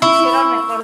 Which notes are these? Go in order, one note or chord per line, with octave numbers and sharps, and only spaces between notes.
E4 C#6 E6